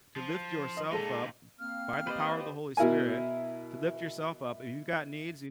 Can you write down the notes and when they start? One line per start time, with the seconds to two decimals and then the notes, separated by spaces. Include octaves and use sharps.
0.16 F3
0.77 D#5
0.92 A#2 G#3 D#4 A4
1.59 A#3 C4 F5 F6
2.07 G4 B4 C5 D5 D#5
2.77 B2 E4 A#4 G#5